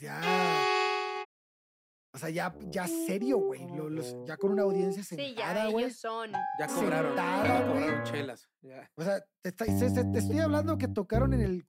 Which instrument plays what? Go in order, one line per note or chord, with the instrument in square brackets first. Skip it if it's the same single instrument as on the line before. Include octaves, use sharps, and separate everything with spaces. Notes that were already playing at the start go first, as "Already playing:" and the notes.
[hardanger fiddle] F#4 G#4
[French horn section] D2
E4
G4
F3
B2
G4
[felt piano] G5 G#5
[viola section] B3 C#4
[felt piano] G#1 D#5 C#7
A#2 G#6 B6
[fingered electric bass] G2
C2